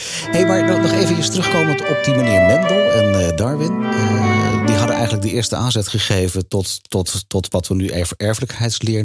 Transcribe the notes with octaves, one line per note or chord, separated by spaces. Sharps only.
A2 G3 E4
G4
B2 G3 D5
E5
D5
B2 A3
G4
F#4
D4